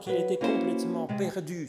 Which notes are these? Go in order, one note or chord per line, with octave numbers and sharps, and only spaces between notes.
F#3 B4
A#3 C#4 E4 F#4 G4 C5
C3 G#3